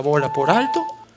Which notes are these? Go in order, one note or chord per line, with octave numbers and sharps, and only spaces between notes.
A5